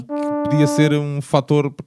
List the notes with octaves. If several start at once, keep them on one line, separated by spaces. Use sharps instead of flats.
D4